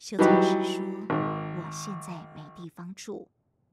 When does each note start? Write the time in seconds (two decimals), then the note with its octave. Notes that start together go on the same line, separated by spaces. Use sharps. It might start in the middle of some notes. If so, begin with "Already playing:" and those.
0.19 E3 F#3 G3 D#4 F#4 G4
1.10 G#1